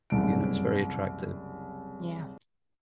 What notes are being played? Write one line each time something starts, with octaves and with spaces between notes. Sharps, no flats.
F#1 C2 D7